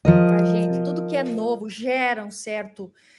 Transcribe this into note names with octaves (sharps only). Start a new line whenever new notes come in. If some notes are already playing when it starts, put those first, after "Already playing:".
F3 A#4 D#5